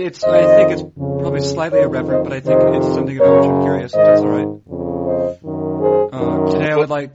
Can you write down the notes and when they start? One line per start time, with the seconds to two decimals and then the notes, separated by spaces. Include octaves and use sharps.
0.23 F2 D#3 C5 D#5
0.98 F2 C#3
1.71 F2 D#3 A#4 C#5
2.09 C5 D#5
2.46 F2 C3 D#3 C5 D#5
3.20 F#2 C#3 A#4 C#5
3.94 G#2 D#3 C5 D#5
4.68 F2 C#3
5.05 C5 D#5
5.42 F#2 D#3
5.79 G#4 C5
6.16 F#2 D#3